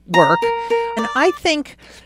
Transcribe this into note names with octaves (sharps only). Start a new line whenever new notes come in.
A#5
A#4
A#4
D5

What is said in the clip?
work. And I think